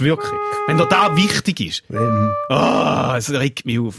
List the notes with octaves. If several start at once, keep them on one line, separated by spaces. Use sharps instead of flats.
G#4
D5